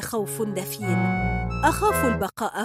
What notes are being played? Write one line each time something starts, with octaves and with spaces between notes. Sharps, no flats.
C#3
A#2 F#3 F#5
A#1
E6
E2 C5 E5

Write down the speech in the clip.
خوف دفين. أخاف البقاء